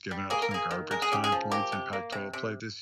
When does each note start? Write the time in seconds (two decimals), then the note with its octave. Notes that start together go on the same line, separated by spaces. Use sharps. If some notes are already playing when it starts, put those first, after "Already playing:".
0.11 G3
0.30 A#3 G#4
0.42 A#4
0.51 A#3 G#4
0.71 D#3
0.91 G#3 A#4
1.02 G#4
1.12 C#3 G4
1.24 G#4
1.32 F3
1.52 A#3 G4
1.72 C3
1.93 A#3
2.12 C3
2.33 C3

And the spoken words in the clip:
given up some garbage time points in Pac-12 play this